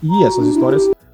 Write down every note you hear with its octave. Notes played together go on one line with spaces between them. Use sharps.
A#5
F#4
D4
E4
G4